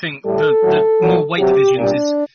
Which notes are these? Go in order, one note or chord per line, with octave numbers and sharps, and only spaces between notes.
A2 G3 A4
A2 F#3
A#2 F#3
C3 F#3 G4
A#2 G3 D4